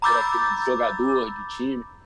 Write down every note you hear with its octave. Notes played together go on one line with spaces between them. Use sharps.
A#5 B5 D6 E6 G6 A6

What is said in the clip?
por aqui, né? De jogador, de time.